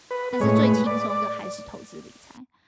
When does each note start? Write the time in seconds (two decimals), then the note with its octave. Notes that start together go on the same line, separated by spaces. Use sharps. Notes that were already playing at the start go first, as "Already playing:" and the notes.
0.11 B4
0.33 B4
0.40 A2 G#3 C#5
0.63 B4
0.86 D5
1.10 D5